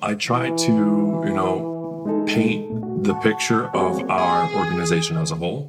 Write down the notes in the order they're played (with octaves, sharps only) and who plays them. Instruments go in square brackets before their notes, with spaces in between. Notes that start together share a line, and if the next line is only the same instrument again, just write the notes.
[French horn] E3
[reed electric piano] G#3 D#4 A4
[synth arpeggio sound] A#2 A3
F#4
F#5 A5 C#6
G3 A#3 C4 F#4 G#4 C#5
[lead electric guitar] G#4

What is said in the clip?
I try to, you know, paint the picture of our organization as a whole.